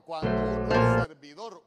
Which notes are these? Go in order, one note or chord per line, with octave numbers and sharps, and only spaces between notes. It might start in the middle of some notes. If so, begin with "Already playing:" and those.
B1 A3 C5
A#2 F3 F6